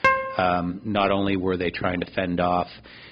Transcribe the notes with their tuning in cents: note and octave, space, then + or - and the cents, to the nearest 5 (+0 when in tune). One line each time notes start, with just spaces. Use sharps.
C5 +25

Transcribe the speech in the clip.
Um, not only were they trying to fend off